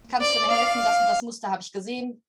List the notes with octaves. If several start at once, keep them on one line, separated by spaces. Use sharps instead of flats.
D5
F5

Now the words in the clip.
Kannst du mir helfen? Das und das Muster habe ich gesehen.